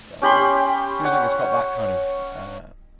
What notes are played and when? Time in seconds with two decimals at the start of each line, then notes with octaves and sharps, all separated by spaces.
0.22 C#4 G4 B5 C6
1.04 C#5 F#5